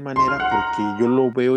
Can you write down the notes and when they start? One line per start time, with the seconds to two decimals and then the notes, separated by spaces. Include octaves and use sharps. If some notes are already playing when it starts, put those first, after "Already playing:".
0.16 C6
0.28 F6
0.40 F#5
0.51 A#5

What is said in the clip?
manera porque yo lo veo